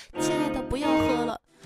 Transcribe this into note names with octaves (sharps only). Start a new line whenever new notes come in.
D2 C3 F3 D#4
D#2 D#3 G#3 D#4